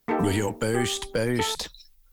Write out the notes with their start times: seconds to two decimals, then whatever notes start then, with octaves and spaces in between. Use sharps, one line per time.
0.08 A#3 D#4 G4 A4
0.74 G4
1.39 A4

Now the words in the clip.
With your boost, boost,